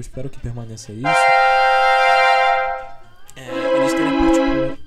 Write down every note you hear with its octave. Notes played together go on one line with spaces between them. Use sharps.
C5 E5 F5 G5 A#5
C#4 E4 C5 E5 G#5 B5